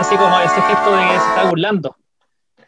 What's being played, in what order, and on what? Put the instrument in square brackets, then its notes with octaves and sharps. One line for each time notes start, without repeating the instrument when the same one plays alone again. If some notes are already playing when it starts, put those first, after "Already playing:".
Already playing: [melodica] A3 D4 F#4
G#5
A5
G#5
F#5
F5
G5
F#5
F5
E5
B4
A3 C4 E4 A#4
A#4